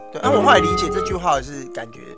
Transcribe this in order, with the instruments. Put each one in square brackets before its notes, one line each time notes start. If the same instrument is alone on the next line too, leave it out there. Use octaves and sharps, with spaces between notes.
[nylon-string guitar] G#2 [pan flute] A4
[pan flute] G#4
F#4
G#4
[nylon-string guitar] F#2
[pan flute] A4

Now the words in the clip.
对，那我后来理解这句话是感觉